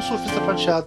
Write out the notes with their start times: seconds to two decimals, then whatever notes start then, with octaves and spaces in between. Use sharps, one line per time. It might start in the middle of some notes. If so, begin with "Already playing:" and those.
Already playing: F3 C4 D5 F5 G5
0.28 D3 F3 D4 G5 C6